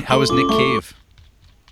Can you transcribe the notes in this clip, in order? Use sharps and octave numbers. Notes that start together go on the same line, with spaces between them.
A3 C6
C#4 F4 A4 D6
A3 C#6